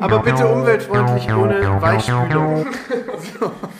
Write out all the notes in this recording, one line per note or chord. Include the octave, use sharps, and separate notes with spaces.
A2
C3
B2
A2
G2
A2
B2
D#3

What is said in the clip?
Aber bitte umweltfreundlich ohne Weichspüler.